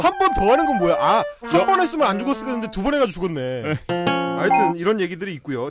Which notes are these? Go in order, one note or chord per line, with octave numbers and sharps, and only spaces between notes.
G5
D5
A#3
F#3
A3
F3
C#4
G5 A#5 D#7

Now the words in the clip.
한 번 더 하는 건 뭐야? 아, 한 번 했으면 안 죽었었는데 두 번 해가지고 죽었네. 하여튼 이런 얘기들이 있고요.